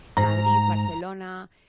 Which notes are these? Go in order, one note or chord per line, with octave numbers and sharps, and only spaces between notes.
G#2 A#5